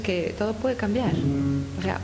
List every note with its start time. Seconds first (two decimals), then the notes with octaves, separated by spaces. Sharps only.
1.07 D3
1.12 E3
1.18 C3
1.23 C#3